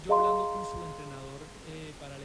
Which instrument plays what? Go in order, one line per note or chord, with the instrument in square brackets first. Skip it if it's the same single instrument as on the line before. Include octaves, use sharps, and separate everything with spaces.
[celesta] G#4 D#5 F5 A#5 C6